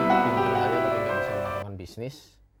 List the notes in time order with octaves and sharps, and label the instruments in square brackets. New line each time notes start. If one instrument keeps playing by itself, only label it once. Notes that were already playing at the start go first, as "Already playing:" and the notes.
Already playing: [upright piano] C3 G3 B3 E4 E5
F#4 F#5
G4 G5
F#4 F#5
E4 E5
D5
C5
D5
D5